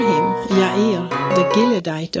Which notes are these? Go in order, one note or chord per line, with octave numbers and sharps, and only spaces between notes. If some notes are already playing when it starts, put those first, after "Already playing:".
Already playing: B2 F#3 A#4
B2 F#3
C#3 F#3 B4
C#5
B4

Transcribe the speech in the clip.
him, Yair the Gileadite